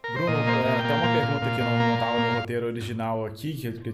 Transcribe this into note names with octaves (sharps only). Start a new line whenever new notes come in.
A#4
C5
A#2 D#5
A#3 C5
D#5
A#2
G5
A#3
A#2 F5
A#2
A#2
A#2
A#3
A#3
A#2